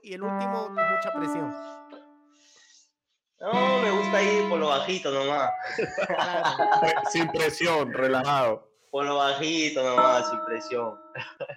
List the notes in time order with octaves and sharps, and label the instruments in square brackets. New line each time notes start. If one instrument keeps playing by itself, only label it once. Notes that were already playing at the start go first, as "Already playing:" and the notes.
[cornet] G3
E5
D4
[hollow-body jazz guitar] G3 [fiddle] E4 F4
[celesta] F#5
[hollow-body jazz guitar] G#4
[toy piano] D#4 E4 D#5 E6